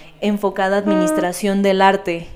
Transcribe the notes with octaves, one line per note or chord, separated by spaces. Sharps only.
D#4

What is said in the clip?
enfocada a administración del arte.